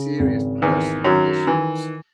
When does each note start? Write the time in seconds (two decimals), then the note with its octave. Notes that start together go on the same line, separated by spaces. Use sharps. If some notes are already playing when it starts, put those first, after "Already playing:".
Already playing: C#3
0.20 G#1
0.62 E2 D#3 E3
1.04 F#2 D#3 F#3
1.47 D#3 E3